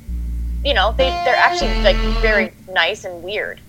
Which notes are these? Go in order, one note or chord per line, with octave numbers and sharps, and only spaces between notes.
A#1
F4
E1 A3